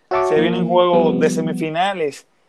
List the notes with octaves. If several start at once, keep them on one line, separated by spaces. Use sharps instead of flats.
F#4 C#5 E5 A5 C#6 D6
F3 A#3
F3 G3 B3